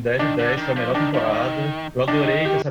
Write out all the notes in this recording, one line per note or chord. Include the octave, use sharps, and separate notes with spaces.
D#3 D4
D3
D#3
F3
D#3 D4
F3 D#4
D3
D#3
D#3 D4
D#4
G4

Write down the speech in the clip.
10 de 10, foi a melhor temporada. Eu adorei que essa